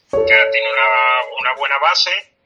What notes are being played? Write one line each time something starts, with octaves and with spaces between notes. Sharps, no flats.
A4 C#5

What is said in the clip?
que tiene una, una buena base,